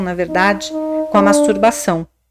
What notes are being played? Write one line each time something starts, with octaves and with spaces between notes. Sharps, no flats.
D#4
D#4
D4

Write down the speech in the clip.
na verdade, com a masturbação,